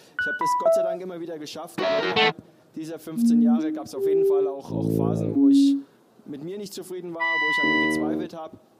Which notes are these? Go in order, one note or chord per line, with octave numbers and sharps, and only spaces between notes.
F#6
B5
E5
F#4 E5
F#4 A#4
E3 A3 F#5
A#3
D#4
G4
A1
C#4
B5
D#2